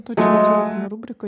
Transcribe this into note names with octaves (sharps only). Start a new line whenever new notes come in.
F#3 G#3 A3
G#3